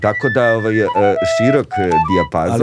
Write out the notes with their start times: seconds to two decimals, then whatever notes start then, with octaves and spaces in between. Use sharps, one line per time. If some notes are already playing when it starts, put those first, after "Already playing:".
0.02 B6
0.12 B6
0.21 A6
0.40 A6
0.59 A6
0.67 F#6
0.72 A6
0.87 B5
0.94 A5
1.01 F#5
1.15 E5
1.71 F#5
1.90 A5
2.04 D6
2.09 B5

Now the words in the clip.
Tako da ovaj, e, širok e, dijapazon.